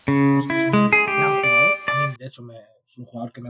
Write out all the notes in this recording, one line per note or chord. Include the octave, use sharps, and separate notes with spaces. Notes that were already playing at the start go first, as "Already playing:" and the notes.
C#3
E4
G#3
G#4
G4
D5
D5